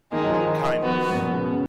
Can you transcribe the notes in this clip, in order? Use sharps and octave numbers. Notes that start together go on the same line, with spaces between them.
D#3 G#3 A#3 D#4
F#3
F3
D#3
F3 B3 F#4
G#2
A#2
B2
C#3
B2
C#3